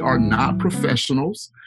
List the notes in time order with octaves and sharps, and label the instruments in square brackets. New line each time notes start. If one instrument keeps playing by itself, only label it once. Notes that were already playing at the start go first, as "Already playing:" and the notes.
Already playing: [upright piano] E3
[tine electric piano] C#2 C#3 G#3 B3 E4
B1 A2 F#3
[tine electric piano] C#3 G#3 C#4 [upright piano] B3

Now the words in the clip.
are not professionals,